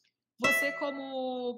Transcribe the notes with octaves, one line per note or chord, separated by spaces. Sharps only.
E5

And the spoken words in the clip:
Você, como